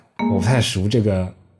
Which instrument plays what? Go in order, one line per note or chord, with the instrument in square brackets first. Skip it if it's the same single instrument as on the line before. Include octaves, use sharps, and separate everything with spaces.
[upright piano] G#3 [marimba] A#3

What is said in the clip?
我不太熟这个